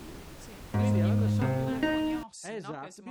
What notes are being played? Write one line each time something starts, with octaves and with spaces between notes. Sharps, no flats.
G#2
C3
D#4